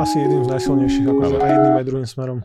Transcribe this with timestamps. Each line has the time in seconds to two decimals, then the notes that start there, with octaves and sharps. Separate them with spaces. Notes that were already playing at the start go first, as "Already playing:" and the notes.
Already playing: D#4 G#5
0.25 F#4
0.66 C#4
1.08 G#4
1.40 F#5
1.49 D#4 E5